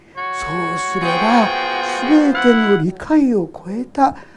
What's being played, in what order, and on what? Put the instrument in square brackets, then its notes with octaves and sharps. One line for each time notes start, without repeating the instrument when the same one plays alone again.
[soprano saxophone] F#4 [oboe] C#5
[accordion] B3 F4 C5 [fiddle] G#4 G5
[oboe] E4 [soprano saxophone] F#5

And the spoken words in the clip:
そうすれば全ての理解を超えた